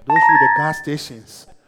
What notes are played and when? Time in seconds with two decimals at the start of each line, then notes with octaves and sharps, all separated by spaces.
0.10 A5
0.16 A#6
0.22 A#5
0.29 G#6
0.35 A6